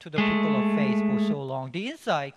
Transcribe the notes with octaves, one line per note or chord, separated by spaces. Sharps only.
G#3 A3